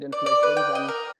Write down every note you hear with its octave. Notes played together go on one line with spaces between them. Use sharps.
D5
D5
B4
G5
D#5
A#4